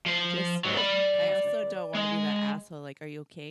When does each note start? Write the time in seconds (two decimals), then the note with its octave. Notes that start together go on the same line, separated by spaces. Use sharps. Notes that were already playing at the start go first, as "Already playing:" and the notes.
0.06 F3 C5
0.64 G#2 F#3
0.77 D5 B5
1.95 G#3